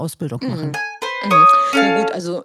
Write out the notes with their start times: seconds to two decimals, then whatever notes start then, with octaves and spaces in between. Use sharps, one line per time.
0.74 G#5
1.02 B4 C5
1.31 C#5 D#6
1.73 C#4 A4 F5